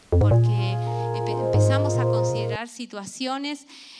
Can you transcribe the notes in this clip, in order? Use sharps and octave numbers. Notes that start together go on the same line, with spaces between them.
F2
G#2
A#2 G#4
F4
F4
G#4
A#4
G#4
F4
C4 D#4
G#2 D#4
F4
F4
A#4
A#2 C5
A#4
C3
A#2 A#3